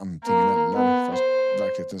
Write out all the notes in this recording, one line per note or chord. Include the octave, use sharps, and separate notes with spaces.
A#3
B3
C5